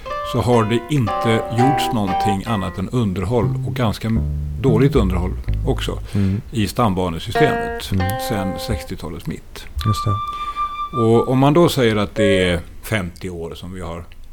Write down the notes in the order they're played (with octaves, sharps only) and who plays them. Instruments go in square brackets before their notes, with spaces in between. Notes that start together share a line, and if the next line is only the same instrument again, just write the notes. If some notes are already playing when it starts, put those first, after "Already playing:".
[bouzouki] C5 D5
F4 B4
F3 F#3 C4 D5
B2 E4 G4 F#5
G3 A#3 D5 G5
F3
[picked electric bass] C3
D2
D#3
B1
G#1
[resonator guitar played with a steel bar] A#3
C4
[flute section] D6
C#5